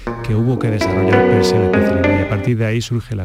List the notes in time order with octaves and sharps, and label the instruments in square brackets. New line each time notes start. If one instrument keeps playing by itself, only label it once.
[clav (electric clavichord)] A#2
[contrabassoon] G1
[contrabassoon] F#2 [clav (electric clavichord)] E4
[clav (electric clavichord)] B3
[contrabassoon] C3 [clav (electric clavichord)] G#3
[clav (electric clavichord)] D4